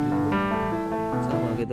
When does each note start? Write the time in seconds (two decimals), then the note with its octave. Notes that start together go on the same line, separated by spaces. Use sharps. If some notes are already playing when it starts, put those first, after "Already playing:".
Already playing: D3
0.12 G2
0.32 G3
0.51 A3
0.72 E4
0.92 A3
1.12 B2
1.33 E4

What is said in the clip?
juga. Sama kita